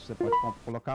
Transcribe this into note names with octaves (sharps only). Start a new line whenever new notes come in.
F4
A#4
B5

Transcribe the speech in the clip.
você pode colocar